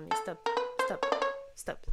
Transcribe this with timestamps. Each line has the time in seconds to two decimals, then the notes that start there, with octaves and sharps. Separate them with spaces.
0.11 A4
0.46 A#4
0.57 B4
0.79 C5
1.03 C#5
1.12 D5
1.22 C#5